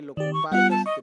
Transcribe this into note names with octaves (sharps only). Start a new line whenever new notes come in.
D#3 G4 D5
C#6
G3 B3 F4 F#5
A5
D#5 C#6